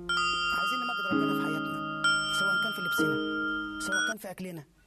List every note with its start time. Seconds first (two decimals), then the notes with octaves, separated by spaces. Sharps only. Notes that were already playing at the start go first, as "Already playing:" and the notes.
Already playing: F3 F4
0.09 F6
0.17 D#6
1.11 D#3 G#3 C#4
2.04 F6
2.98 G#3 D#4 A#4
3.92 F#6